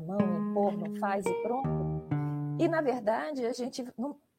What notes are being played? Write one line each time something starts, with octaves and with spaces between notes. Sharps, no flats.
G#3
A#4
D#2
D3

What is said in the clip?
mão, impor, não faz e pronto. E, na verdade, a gente não,